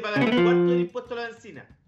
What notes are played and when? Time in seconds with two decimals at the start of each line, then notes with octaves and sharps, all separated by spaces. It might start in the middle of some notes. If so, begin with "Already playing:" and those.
0.16 C#3
0.21 B3
0.27 A3
0.32 B3
0.37 F3